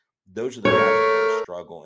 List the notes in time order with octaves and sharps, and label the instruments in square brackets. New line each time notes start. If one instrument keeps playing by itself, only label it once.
[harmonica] A3 A#4 [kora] C#5